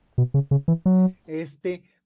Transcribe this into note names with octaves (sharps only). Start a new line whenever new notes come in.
B2
C#3
C#3
E3
F#3